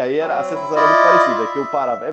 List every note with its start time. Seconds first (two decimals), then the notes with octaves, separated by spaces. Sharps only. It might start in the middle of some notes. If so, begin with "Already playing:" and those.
0.20 F#3 C4
0.54 E4
0.76 E4 F4 D5 D#5
1.29 E5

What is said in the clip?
aí era, a sensação era muito parecida, que eu parava, é